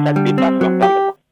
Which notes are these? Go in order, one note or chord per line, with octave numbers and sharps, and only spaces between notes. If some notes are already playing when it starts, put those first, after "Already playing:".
Already playing: D3
G3
C4
F#3
G4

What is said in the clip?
ça dépasse l'entendement